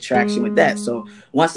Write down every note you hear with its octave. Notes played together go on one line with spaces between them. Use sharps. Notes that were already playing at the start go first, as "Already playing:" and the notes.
G#3